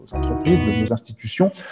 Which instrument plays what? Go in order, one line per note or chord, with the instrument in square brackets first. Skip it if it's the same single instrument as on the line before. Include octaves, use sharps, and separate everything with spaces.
[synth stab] C#2 D#6 [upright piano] D#3 D#4 E4 [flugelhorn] F#4
[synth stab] F2 [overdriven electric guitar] B3